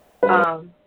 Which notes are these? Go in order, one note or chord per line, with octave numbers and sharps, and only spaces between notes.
G3 B4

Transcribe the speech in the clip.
Um,